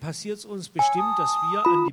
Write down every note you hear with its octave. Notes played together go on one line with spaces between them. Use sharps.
C#5 G#5 E6
A5 D#6
F4 B5